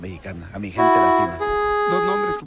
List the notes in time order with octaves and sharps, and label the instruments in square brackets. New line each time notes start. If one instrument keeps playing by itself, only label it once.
[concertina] E4 F#4
G#4